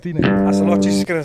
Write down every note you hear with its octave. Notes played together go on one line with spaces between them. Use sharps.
C2 G2